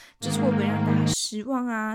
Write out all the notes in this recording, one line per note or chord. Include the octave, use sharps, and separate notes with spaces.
G#2 D#3 A#3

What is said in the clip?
就是会不会让大家失望啊？